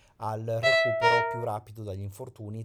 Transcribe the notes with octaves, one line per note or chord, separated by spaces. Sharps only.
E5
A#4